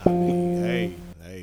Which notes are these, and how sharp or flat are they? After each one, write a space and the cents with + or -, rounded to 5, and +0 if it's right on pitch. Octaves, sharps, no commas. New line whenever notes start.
F3 +10